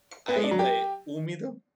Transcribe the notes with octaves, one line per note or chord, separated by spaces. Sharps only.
B3
G#3
D4
F#3
G4